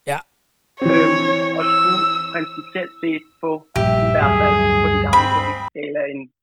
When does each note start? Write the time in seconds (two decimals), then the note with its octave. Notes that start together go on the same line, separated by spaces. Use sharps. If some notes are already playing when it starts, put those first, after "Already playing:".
0.81 E3 C4 C#5
1.60 E6
3.76 A#1 G2 G4 E5
4.21 D2 G2 F#3 G#4
5.13 C4 B5